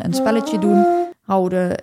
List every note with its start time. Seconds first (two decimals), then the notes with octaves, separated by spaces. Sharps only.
0.10 C4
0.28 C#4
0.46 D#4
0.64 F4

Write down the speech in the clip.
een spelletje doen, houden